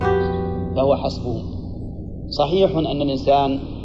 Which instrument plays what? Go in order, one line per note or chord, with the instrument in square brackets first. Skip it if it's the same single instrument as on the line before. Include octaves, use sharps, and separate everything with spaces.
[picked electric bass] F2 [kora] B3 F#4 G4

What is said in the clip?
فهو حسبه. صحيح أن الإنسان